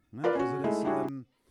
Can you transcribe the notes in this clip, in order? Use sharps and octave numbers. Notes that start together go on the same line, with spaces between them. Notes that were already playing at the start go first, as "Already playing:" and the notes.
F4 A#4 B4 D5
C#4 F#4
G#3 A3 D#4 E4
G3 D4 E4 F#4 G#4